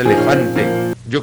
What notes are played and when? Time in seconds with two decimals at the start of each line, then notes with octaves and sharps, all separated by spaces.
0.05 A#2 F3 G#4
0.12 D#4
0.17 C#4
0.31 C4
0.55 A#2 F3 A#3